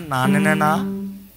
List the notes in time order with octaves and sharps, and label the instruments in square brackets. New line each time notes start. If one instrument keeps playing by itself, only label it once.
[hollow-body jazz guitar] G3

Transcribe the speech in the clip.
నాన్ననేనా?